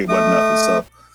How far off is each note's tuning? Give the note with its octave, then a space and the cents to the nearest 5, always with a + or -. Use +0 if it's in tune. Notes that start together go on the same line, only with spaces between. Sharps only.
A3 -5 D#5 +0 D#6 -35